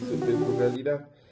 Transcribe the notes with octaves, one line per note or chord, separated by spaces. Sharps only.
B3
D#3
F#4
D4
G4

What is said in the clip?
de su realidad,